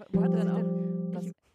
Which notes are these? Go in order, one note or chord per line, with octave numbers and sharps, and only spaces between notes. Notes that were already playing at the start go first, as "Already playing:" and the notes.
F3 G3 G4